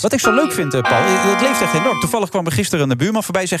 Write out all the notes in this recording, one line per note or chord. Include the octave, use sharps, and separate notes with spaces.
F#4 D#6 F6
A#3 B4 D#5 F5 G5 G#5 C6 D6